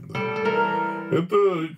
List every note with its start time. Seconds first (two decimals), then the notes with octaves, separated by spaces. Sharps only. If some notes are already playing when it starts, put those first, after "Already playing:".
0.15 G3 A4
0.36 A4
0.45 E3 A#4